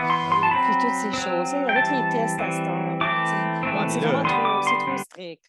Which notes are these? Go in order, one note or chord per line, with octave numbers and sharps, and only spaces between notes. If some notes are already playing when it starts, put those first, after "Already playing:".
Already playing: E3 B3
C6
C6
A5
F#3 C4 B5
F#3 C4
G5
E3 G3 C4 A5
E3 G3 C4
E3 A3 C4 D6
E3 A3 C4
D3 G3 B3 C6
D6
C6
D3 G3 B3